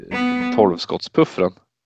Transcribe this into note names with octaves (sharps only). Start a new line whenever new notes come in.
B3